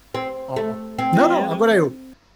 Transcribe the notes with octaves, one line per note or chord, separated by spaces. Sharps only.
C4
A3
C4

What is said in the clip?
Ó, ó. Não, não, Ter- agora eu.